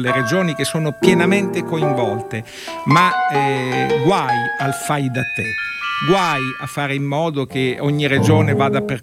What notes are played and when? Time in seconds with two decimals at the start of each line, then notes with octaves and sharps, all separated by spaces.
0.07 E5 C#6 G6
1.01 A#2 E3 G3 A#3
1.81 F#4 G4 D5 G5
2.67 E4
2.90 C6
3.11 F#5
3.34 G#4
3.56 B5
3.72 G5
3.89 A#4
4.29 G#5
4.60 F5
5.15 G#6 A6 D#7
5.44 A6 C#7 D#7
5.58 F6 G#6 D7 G7
5.81 D6 F6 B6 E7 F#7 G7
6.07 D6 A#6
6.24 D#7
7.50 F2
8.16 A2 D3 F3 G3 A#3
8.51 G#3